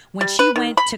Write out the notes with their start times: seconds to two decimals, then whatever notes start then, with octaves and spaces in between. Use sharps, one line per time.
0.21 G3
0.39 B4
0.56 D#3
0.77 B5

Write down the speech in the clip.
when she went to